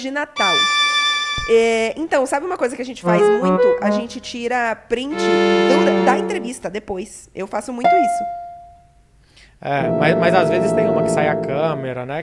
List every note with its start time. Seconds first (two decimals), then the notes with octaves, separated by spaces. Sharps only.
0.38 D6 A6
3.05 F3
3.19 G#4
3.42 F#3
3.58 B4
3.82 G#3
5.15 G3 F4 A4
7.84 F5
9.78 A#1 E3 A3 A#3 G4 E5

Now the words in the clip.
de Natal. É, então, sabe uma coisa que a gente faz muito? A gente tira print da entrevista depois. Eu faço muito isso. É, mas, mas às vezes tem uma que sai a câmera, né?